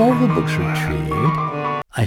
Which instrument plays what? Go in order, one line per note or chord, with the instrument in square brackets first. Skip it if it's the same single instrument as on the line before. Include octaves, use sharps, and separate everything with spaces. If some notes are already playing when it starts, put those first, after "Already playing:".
Already playing: [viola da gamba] D#3 [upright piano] A#5 C6
[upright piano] B5 C#6
C6 D6
[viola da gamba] D#3 [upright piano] C#6
[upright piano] D6
B5 C#6
C6 D6
[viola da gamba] D3
[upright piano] B5 C#6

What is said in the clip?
all the books retrieved, I